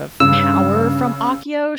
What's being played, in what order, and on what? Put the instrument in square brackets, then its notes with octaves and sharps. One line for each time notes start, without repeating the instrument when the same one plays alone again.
[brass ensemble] G2 [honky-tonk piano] C#3 [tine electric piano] E6